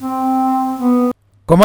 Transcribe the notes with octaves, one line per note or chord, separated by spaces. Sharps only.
C4
B3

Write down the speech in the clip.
Comment